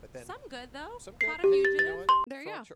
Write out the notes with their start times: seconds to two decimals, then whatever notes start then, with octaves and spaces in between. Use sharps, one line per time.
1.21 C7
1.44 G4
1.65 A6
1.79 A6
2.09 C6